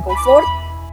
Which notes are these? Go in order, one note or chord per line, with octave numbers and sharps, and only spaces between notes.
B5
D6
B5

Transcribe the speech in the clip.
confort,